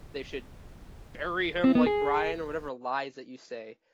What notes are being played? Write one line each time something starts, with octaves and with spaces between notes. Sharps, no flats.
C4
B3
G#4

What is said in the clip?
they should bury him like Bryan or whatever lies that you say.